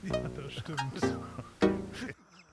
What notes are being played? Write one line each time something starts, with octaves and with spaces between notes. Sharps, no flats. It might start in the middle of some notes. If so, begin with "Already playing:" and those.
B1 D#5
G#5 A#5 F6 G6
F2 A#2 C4 G4
A1 E2 G3 D#4 F#4 A#4